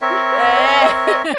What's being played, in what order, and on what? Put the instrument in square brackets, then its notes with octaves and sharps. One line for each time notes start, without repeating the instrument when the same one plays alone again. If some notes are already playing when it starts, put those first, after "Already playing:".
[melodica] C4 A#4 C#5 E5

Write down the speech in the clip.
É.